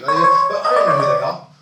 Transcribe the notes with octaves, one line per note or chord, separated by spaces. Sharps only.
C#5
C5
C#5
D#5
D5
C#5
D5